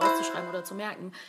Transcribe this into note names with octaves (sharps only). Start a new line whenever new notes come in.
E4 F#4 C5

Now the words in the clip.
rauszuschreiben oder zu merken.